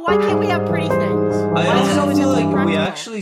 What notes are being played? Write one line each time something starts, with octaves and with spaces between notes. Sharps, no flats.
G3 G#4
G#2
G#2
E3
G3 C5
G#2
G#2
E3
G3
G2
G2
E3
G3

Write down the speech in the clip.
why can't we have pretty things? I Why does it also feel have to like we actually